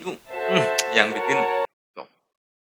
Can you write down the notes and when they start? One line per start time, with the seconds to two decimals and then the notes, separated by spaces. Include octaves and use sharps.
0.29 F#4 A4 C5 E5 A5
1.09 F#4 A#4 C#5 F#5 A5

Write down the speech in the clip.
tuh hmm, yang bikin